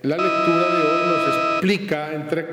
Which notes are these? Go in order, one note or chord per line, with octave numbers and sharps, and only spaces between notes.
E4 D#5